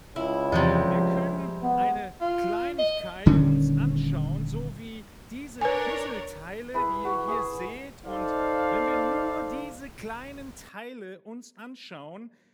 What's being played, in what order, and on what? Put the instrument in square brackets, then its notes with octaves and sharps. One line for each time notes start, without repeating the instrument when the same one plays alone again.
[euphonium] C#2 [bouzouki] E4
[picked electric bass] E2 E3 F3 [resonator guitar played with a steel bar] C3 G3 G#3
[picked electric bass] F3
[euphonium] B3
[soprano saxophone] F4
D#5
[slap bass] D#1 D3 D#3 C#4
[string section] D4 A#4 C#5 [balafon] B4 G#5
[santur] E4 G#4 B4
F#4
G#4 E5 G#5
[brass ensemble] D#4 A4 C5 D5 F5